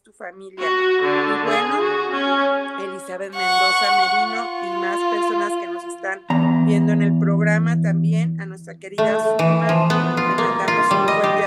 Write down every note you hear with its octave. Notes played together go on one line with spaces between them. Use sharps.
F#4
D3
G#4
F#4
C#4
F#5 C#6
F4
E2 A#5
A3
E3
F3
B3
F4
A#3
F4
G3
D#5
G4